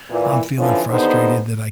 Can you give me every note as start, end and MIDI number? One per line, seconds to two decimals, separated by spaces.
0.11 0.40 46
0.11 0.40 52
0.58 0.81 50
0.58 0.81 52
0.58 0.81 53
0.58 0.81 61
0.58 0.81 71
0.90 1.38 39
0.90 1.38 50
0.90 1.38 59
0.90 1.38 63
0.90 1.38 69
0.90 1.38 72